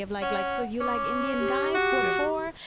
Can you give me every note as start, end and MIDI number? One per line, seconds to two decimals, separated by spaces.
0.22 0.60 61
0.22 0.66 78
0.80 1.68 61
0.80 1.26 86
1.40 2.43 67
1.75 2.25 66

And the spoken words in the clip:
of like like so you like indian guys what Yeah. for